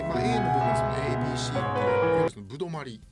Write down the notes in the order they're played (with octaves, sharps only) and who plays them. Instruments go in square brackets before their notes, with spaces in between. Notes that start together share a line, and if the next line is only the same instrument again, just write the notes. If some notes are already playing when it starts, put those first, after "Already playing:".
Already playing: [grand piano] C#2 E5
B2 F#5
G#5
F#5
C#2 E5
B2
G#2 C#5
B4
A#4
E3